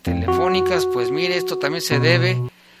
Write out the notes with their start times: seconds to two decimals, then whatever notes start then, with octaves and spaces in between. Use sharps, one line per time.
0.07 F2
0.28 F#4
1.91 B2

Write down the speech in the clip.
telefónicas. Pues mire, esto también se debe